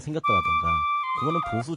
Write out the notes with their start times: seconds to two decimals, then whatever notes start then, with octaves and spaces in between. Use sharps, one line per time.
0.24 D6
0.44 D6
0.64 D6
1.03 C6
1.17 D#6
1.30 D6
1.43 F5